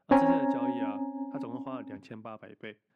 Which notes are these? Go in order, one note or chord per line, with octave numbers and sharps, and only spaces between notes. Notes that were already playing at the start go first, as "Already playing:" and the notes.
C4 C#4 G#5 A#5